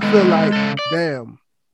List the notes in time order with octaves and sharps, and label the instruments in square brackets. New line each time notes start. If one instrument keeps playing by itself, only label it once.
[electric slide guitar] D#3 B3 A4 [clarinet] G#3
[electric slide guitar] C#3 A4
D5